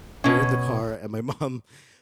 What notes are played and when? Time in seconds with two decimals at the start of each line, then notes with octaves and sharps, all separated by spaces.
0.24 B2 C#4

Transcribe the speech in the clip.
we were in the car, and my mom